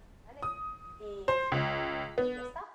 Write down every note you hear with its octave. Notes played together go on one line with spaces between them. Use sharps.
D#6
C5
C#2
B3